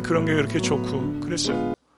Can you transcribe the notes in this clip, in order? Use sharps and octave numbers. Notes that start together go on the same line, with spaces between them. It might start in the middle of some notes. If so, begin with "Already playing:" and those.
Already playing: A2 F#3 B3
A2
F#3
B3
D3
G#3 B3 F4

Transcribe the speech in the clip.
그런 게 그렇게 좋고 그랬어요.